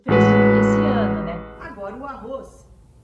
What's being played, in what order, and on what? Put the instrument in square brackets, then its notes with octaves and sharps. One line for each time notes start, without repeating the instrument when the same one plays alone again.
[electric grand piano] A1 G#3 F#4 B4